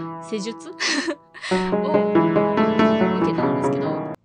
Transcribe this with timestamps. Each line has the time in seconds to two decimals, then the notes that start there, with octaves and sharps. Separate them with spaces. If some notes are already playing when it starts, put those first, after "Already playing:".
Already playing: E3
1.51 F#3
1.72 G#3
1.94 G#3
2.15 E3
2.36 G#3
2.57 A3
2.79 A3
3.01 F#3
3.21 E3
3.38 B2
3.43 C#3
3.64 C#3
3.85 D#3